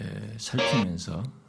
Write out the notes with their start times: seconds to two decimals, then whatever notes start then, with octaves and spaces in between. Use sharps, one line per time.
0.58 A#3 C#5 D5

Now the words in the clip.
살피면서